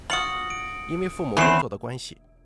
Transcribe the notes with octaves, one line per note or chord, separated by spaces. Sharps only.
F4 F#4 D#6 C#7 F#7
D7
E2 C4 C#4 E4 B5 C7 E7